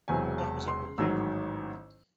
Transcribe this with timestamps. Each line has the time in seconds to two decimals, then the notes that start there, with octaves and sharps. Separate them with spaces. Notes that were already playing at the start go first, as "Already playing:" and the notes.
0.08 E1 E2 C3 F#3 G#5
0.38 A5
0.68 C6
0.98 A1 G#2 D#3 F#3 E6